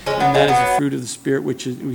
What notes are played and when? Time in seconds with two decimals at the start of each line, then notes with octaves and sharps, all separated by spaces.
0.06 G#3 C#4
0.20 F#3 B3
0.34 G#3 C#4
0.48 F#3 B3